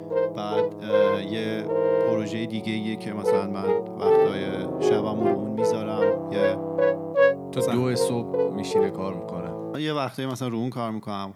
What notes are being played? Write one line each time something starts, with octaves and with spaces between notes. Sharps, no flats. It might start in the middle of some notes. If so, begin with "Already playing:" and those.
Already playing: G#2 E3
A#4 C5
A4 B4
G#2 E3 A#4 C5
A#4 C5
A2 F#3
A4 B4
G#4 A#4
E2 C3 D#3 F#3 G4 A4
F#4 G#4
F4 G4
G2 E3 A4 B4
A#4 C5
B4 C#5
B4 C#5
F#2 C#3 F#3 B4 C#5
A#4 C5
A#4 C5
A4 B4
A2 E3 G4 A4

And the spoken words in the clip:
بعد یه پروژه دیگه یه که مثلا من وقتای شبم رو اون می‌ذارم یه تو دو صبح میشینه کار می‌کنه. یه وقتایی مثلا رو اون کار می‌کنم.